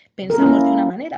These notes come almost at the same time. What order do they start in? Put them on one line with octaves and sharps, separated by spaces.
A#4 A4 C#4 E4 A#3